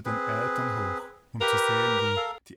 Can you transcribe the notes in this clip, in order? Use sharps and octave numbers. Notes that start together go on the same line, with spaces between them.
C4 G#4 B4
G4 A#4 B4
A4 F5